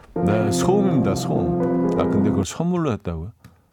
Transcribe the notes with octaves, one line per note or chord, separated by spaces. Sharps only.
F3 A#4
C3
C3
C2
F3
F3
C3 B4
G#3
A#4
C2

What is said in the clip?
네, 소음입니다. 소음. 아, 근데 그걸 선물로 했다고요?